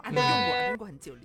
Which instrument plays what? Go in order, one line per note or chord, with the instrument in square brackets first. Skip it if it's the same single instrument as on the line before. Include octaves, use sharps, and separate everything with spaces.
[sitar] B3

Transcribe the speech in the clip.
俺都用过，俺都用过很久了。